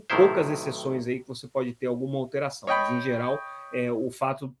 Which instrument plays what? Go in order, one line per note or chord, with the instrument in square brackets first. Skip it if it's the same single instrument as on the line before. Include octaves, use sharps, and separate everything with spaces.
[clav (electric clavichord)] B1 A2 C3 D#3 E4 C5
[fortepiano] C#5 D#5 G5 B5